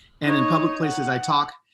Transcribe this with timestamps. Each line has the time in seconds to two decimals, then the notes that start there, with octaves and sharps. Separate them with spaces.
0.24 D#4 C#5
0.83 F#5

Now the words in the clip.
and in public places i talk